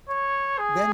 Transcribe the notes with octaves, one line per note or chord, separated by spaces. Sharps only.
C#5
G#4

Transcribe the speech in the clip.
then